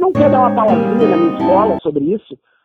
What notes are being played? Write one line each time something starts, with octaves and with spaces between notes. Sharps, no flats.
G#3 C4 D4 C#5
G3 A#3 C4 G4 G#4
G3 C4 D#4 F#4 A#4 D#5
E2 G3 C#4 E4 A5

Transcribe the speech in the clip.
não quer dar uma palavrinha na minha escola sobre isso?